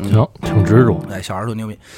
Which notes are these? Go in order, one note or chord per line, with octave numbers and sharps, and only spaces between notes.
D2 G2 E3 D5